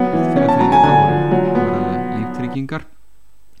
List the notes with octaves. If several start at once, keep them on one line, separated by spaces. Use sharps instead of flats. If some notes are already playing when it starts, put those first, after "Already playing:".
Already playing: F#3 B3
E3
C#4
A5
F#3 A#5
G#5
D3 G#5
F3
F#3
B3